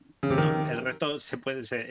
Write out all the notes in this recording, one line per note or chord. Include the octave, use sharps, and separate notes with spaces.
C#3
C3
D#3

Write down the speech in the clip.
no, el resto se puede ser.